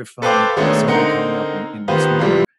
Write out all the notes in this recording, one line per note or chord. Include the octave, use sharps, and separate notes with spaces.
A4 B4 C5 F5 G5 D6
D#3 G#3 A3 B3 C#4 D4
D3 C4 D#4 A#4 F#5 C#7
D#3 B3 F4 G4 B4 C5
G#2 C3 E3 F3 G3 G#3